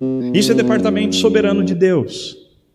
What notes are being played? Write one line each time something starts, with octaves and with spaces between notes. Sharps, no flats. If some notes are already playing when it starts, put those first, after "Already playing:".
C3
B2
C3
B2
F#2